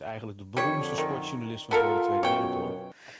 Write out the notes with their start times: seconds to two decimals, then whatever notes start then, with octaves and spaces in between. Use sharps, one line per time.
0.57 F2 D3 G3 C#5
0.98 D#3
1.71 B3 F4 A4 A#4
2.23 F#2 B2 C#5 G5